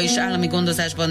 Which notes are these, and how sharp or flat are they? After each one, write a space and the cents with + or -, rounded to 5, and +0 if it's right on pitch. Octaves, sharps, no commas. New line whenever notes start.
B3 -25